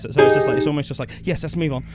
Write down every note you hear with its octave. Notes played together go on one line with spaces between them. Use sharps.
D#4 G4 G#4